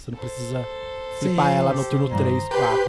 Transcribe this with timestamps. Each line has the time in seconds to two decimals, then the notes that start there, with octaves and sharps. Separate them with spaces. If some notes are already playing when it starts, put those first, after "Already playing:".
0.12 A4 C5
1.68 G4
2.12 G2 D3 D#3 A#5
2.51 G4 B4 C5 A5 C6 G6